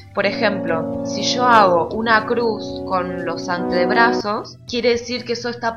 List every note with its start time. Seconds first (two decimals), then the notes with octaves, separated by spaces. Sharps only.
0.20 A#2 F3 A#3 C#4
1.87 B2 F#3 C#4 F#4
3.54 F#3 B3 D#4 F#4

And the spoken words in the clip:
Por ejemplo, si yo hago una cruz con los antebrazos, quiere decir que eso está